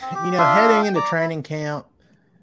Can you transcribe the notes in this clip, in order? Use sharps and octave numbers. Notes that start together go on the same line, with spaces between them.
C4
G4
D4 F4 E5 C6
G5
D5 A#5 D6
E4